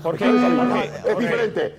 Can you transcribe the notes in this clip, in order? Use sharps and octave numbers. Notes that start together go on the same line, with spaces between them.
B3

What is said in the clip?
Jorge, está en esa es diferente.